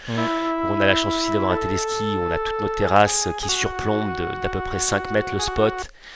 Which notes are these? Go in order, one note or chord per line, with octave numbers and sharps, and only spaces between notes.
E4
A4
G#4
G#4
F#4
G#4
F#4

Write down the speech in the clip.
Mmh. Où on a la chance aussi d'avoir un téléski, où on a toutes nos terrasses qui surplombent d'à peu près 5 mètres le spot